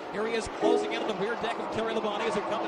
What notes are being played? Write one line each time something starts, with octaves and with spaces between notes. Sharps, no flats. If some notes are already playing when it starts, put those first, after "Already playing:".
C#4 E4 G#4 D#5 F#5